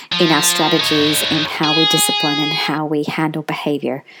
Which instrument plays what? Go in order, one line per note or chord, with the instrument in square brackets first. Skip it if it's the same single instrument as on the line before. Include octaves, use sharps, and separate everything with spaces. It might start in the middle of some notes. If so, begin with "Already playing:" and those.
[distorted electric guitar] F3
D#4 C#5
G#4